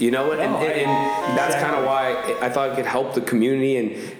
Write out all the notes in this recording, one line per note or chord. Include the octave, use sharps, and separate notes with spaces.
C5
D#5 G#5 A#5
D4 F4 C5
E5 C#6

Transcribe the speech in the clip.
you know what and, No, I- and, and that's kind of why I thought it could help the community and